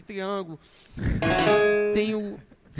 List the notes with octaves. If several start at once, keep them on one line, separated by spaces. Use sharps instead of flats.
E3
F#3
E3
G#3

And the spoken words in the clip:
triângulo. Tem, tem o.